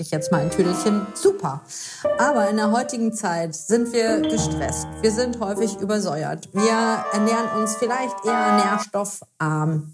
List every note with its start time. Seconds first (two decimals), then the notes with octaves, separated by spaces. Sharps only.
0.16 C5 D#5
0.33 D2 E6
0.50 D#4 G4
0.63 A#3 B3 E4 F4 E6
0.93 G#3
2.05 D5
3.70 A#4
4.08 D#4
4.24 G7
4.37 D#2
5.56 G3
6.57 C#5 D5 G5 C6
6.77 B3 E4 D#5 E6
7.04 A3 D5
7.86 G3
8.27 D#4 G#4 F#5 B5
8.65 A3 D#6